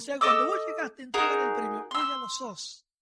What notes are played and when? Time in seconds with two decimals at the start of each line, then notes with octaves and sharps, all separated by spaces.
0.21 A4 D#5 D6 E6
1.14 D#4 F#4 G#4 A#4
1.91 C6 E6